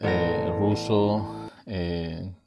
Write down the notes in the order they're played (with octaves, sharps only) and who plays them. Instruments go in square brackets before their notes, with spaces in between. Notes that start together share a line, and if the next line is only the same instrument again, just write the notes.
[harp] A1 B3 A#4 A#6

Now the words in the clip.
Eh, ruso. Eh,